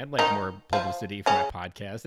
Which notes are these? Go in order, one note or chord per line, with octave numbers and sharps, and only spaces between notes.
D#3 D#4
F3 F4
C#3 C#4